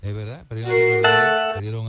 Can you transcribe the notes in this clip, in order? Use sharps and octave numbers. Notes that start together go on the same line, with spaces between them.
F#4 A#4 C7
A3 E5 F#5 A5